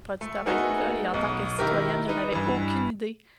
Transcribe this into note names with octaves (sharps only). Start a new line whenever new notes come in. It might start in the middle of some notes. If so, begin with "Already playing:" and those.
A3
A3 B3 D#4 F#4 G#4 A#4
B1 B2
D#3 E4 G4 A#4
D#4 B4
G2 E3